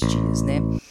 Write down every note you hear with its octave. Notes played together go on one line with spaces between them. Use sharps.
A1